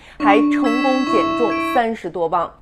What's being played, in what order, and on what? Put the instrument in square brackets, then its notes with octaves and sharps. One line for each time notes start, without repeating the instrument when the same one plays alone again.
[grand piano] D4 [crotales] C#6
[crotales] E6 G#6 B6 E7
[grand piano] E4 [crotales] C#6
[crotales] G#6 D7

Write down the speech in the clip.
还成功减重三十多磅。